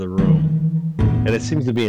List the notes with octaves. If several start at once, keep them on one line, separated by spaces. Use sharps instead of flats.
D#3 E3
A2 B3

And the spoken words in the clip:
the room, and it seems to be